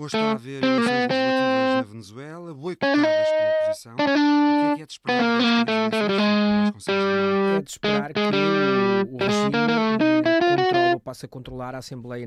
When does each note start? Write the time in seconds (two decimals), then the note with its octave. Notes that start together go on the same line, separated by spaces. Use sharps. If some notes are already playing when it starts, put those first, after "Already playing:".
0.14 A3
0.63 C4
0.78 A#3
0.86 B3
1.11 C4
2.83 C#4
2.94 D4
3.03 D#4
3.99 D4
4.07 C#4
4.15 D4
5.09 B3
5.19 A#3
5.39 B3
5.44 A#3
5.68 A3
5.93 A3
6.01 G#3
6.09 G3
6.18 G#3
6.89 G3
7.84 G#3
8.16 G#3
8.33 G3
9.21 G3
9.29 G#3
9.54 A#3
9.68 A#3
9.77 A3
10.01 D#4
10.26 E4
10.41 F4
10.58 F#4
10.74 F4